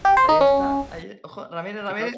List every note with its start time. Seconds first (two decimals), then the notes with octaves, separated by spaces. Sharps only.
0.05 G4
0.17 C5
0.29 D#4
0.41 C#4